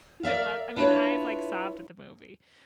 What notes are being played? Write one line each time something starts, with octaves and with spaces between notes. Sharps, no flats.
A#4 D5 E5 F5
D4 E4 F4 A#4 B4 C#5